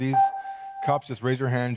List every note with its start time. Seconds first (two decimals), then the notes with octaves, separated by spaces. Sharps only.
0.13 G5